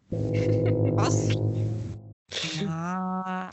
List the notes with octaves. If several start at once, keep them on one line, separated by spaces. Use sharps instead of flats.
G#1 A2 E3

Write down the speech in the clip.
was? Ja,